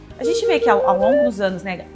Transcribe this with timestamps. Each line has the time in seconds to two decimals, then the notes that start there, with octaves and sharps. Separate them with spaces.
0.23 A#4
0.43 A#4
0.61 A#4
0.80 C5
1.00 C5
1.12 D5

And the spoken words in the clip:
a gente vê que ao, ao longo dos anos, né?